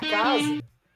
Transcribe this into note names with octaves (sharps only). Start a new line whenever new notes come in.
D#4
D4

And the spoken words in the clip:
casa,